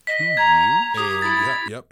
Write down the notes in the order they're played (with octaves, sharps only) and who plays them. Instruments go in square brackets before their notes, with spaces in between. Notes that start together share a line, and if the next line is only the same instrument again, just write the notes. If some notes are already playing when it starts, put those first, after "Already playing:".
[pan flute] D#5 [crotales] B6
[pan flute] A#5 [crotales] G#6
[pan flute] G4 [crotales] D#6
[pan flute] E4 [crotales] A6